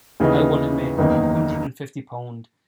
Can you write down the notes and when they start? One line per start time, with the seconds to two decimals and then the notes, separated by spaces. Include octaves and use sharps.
0.20 D#2 C#3 E3 B3 D#4
0.98 F#1 E2 D#3 A#3 D#4